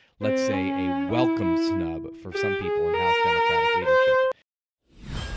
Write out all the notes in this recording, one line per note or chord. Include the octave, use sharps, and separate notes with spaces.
C4
C#4
E4
E4
G4
G#4
A#4
C5